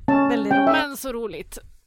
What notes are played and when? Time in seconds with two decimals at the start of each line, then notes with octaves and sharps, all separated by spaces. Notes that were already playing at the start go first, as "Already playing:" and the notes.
0.08 C#4 A5
0.51 C#4 G5
0.67 E5